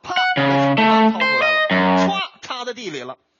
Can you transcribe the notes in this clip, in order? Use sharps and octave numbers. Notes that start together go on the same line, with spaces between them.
F#5
C#3
A3
C5
D#5
F#2